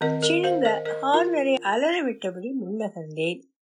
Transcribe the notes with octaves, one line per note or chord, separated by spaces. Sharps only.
D#3 C4 A#4 D#5
A#4 D#5
C5 F5
A#4 D#5
A#4 D#5
F4 A#4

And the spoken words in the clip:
சிணுங்க ஹார்னரை அலற விட்டபடி முன்னகர்ந்தேன்.